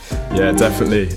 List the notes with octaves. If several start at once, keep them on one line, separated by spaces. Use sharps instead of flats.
C3
D#3 F4
F4
G3
G4
G#2 G4